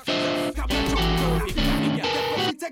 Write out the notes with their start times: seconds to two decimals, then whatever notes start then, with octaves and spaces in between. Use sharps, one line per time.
0.08 D4 F4 C5 D#5 E5
0.70 G3 C#4 A4
0.96 E3 F#4 G4 A4
1.58 D#3 A3 C#4 D4
2.04 A#4 B4 G#5 A5
2.37 A2 B3 F#4 G4 F#5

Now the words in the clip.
fais gaffe. Cabra Fais coûte gaffe. pour qu'elle profite